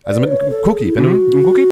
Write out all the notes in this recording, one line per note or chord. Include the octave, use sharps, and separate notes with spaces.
D5
B4
C#5
A4
G#4
E4
F#4